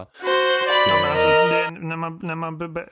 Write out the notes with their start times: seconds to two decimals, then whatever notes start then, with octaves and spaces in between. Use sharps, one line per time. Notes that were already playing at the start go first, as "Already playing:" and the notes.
0.22 F#4 C5
0.68 D5 B5
1.12 A#4 D#5